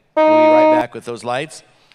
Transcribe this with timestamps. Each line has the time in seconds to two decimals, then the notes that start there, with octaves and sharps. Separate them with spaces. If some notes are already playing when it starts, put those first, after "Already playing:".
0.17 D#4